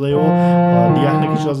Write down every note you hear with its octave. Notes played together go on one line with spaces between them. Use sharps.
F3
D#3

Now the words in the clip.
a jó, a diáknak is az